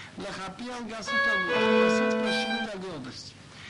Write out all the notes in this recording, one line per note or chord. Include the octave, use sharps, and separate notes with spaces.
C#5
A3 B4
G5